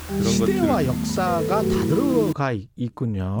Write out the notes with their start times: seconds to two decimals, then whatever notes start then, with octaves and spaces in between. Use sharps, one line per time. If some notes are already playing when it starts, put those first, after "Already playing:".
Already playing: D#2
0.09 D#3 G3 G4
0.26 G3
0.43 B3
0.59 D#2
0.76 D#3
0.93 A3
1.09 G2
1.26 G2 B4
1.38 D#3 A4
1.48 G4
1.59 F#3 A3 F#4
1.76 G2 E4
1.92 G2 E4
2.09 D#3 D#4